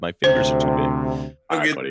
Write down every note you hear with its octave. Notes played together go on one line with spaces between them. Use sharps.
D2 C3 C5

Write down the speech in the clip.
My fingers are too big. I'll All right, get buddy.